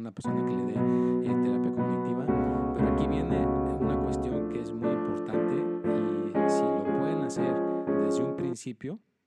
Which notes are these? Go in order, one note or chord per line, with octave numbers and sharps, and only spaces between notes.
B2 F#3 B3
B2 F#3 B3
B2 F#3 B3
B2 F#3 B3
C#2 B2 A3 C#4 F#4
C#2 B2 A3 C#4 F#4
C#2 B2 A3 C#4 F#4
C#2 B2 A3 C#4 F#4
F3 A3 D4
F3 A3 D4
F3 A3 D4
F3 A3 D4
F3 G#3 C#4 G#4
F3 G#3 C#4 G#4
F3 G#3 C#4 G#4
F3 G#3 C#4 G#4
F3